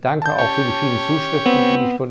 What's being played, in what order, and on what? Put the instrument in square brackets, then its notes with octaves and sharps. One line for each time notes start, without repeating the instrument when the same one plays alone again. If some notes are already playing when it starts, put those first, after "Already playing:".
[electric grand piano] A5 G6
[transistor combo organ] C#4 G4 C#5
[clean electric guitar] B3 [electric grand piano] C4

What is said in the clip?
danke auch für die vielen Zuschriften, die ich von